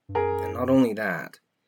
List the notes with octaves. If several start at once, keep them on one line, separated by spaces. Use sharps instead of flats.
G2
F#2 G#4 A#4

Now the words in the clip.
And not only that,